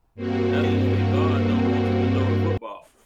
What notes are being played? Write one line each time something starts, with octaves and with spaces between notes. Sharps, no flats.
G2 A#3 C4 F#4